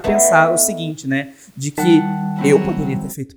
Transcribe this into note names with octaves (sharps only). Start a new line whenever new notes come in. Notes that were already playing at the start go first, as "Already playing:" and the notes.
A3 B3 D#4 E4
D#3 G3 F#5 A5
F#3 C4 E4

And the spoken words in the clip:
pensar o seguinte, né? De que eu poderia ter feito